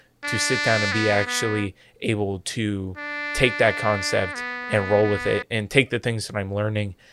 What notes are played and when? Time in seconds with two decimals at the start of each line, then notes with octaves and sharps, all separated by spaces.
0.24 D4
0.92 B3
1.27 B3
2.97 D4
4.34 B3
5.03 B3